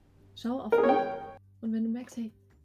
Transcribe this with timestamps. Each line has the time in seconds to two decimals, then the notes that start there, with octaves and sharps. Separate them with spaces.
0.72 A#4
0.78 G#4
0.83 C#5
0.89 G5